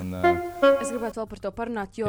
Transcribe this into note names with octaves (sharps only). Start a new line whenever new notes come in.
F4
C#4